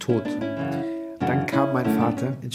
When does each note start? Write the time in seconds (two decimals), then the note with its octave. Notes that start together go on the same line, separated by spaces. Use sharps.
0.09 C#4 E4
0.25 B3 D4
0.41 C#4 E4
0.57 F#2 C#3 E3
1.20 F#2 C#3 E3 D4 F#4
1.52 C#4 E4
1.84 F#2 D3 A3 C#4 E4
2.00 B3 D4
2.17 C#4